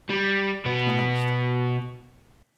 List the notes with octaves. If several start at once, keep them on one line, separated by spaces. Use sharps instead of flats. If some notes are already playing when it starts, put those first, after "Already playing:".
G3
B2 B3